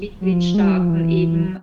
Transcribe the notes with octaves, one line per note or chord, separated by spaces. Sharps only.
F#3
F3
G#3
G3
F#3
F3
E3